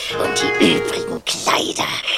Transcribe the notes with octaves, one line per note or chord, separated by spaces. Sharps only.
A#2 G#3
F#4
G#4
G#4
A#4